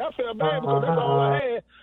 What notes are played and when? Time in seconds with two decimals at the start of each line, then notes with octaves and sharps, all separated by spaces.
0.41 D#3
0.66 C#3
0.87 E3
0.94 D#3
1.02 C#3